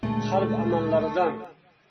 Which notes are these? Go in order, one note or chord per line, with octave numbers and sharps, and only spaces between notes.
D2 A#2 G#3 A3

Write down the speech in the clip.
qalb amallaridan